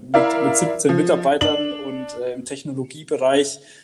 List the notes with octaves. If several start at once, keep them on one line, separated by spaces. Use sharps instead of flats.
E4 A#4 D5 E5 F5
F3
D4 F#7